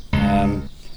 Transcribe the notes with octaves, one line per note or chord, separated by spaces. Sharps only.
C#2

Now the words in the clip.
Um,